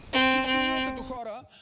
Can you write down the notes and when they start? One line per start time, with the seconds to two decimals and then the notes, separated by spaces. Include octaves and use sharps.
0.13 C4
0.46 C4